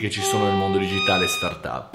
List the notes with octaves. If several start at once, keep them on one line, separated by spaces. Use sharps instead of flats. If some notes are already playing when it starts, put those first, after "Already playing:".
G4
D#6